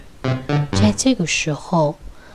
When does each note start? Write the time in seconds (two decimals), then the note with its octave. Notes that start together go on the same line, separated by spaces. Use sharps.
0.24 C3
0.49 D3
0.72 G2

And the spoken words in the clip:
在这个时候，